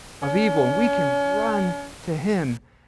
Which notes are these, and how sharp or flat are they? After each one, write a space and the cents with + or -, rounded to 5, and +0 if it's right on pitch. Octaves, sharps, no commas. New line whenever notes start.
C#4 +35